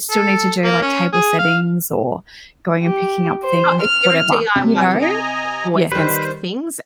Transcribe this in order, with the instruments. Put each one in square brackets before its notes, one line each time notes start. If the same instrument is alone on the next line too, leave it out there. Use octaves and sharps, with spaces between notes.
[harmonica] A4
A#3
C#4
G#4
F5
[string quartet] G4
C5
F6
[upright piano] C3
[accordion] D#5 G#5 A#5
[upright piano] D#3 G3 [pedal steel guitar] B4 [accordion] C5